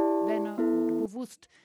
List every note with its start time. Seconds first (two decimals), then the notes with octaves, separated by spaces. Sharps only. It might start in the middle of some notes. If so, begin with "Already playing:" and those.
Already playing: E4 G4 D5 A5
0.58 B3 E4 A4